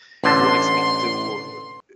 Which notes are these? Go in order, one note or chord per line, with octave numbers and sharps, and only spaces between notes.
A1 D3 A5 C6